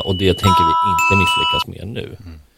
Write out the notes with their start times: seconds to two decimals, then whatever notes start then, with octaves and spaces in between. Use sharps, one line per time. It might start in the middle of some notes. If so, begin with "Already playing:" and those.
Already playing: F#7
0.44 B5 E6
0.99 E7
1.27 F#7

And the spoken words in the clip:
Och det tänker vi inte misslyckas med nu.